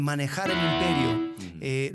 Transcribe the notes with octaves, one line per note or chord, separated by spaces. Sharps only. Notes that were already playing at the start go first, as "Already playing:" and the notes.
E4 F#5